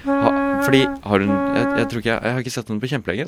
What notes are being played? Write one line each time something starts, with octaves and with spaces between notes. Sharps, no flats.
C#4
C#4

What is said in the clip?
ha, fordi har hun jeg, jeg tror ikke jeg, jeg har ikke sett henne på kjempelenge,